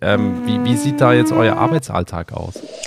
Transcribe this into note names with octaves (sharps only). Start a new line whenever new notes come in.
B3
B3
D4
D#4
E4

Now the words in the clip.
Ähm, wie, wie sieht da jetzt euer Arbeitsalltag aus?